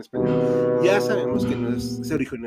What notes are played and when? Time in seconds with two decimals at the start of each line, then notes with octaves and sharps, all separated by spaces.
0.14 B2 D#3 G3 C4 D#4 G4
1.31 A#2 G3 B3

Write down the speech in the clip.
español, ya sabemos que no es, se originó